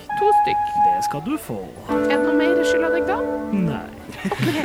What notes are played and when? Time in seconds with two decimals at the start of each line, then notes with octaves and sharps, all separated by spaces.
0.09 G#5
1.89 A3 D4 B4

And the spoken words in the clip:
To stykk. Det skal du få. Er det noe mer jeg skylder deg da? Nei.